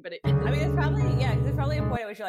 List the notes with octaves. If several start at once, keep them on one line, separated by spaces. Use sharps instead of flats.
D2 C#3 F#3
B2 A3 D4 G#4
A2 G#3 D4